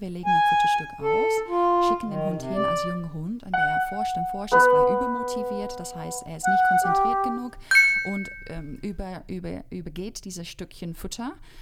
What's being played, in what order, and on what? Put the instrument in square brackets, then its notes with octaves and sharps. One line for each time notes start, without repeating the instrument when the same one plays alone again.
[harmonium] G#5
A4
F4
D#3
C3
D5
[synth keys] F#5
[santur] B3 B4
[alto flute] F#5
G4
[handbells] G6 C#7